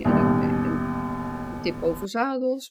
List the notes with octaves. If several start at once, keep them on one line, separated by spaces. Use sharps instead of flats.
A1 D#2 B2 G3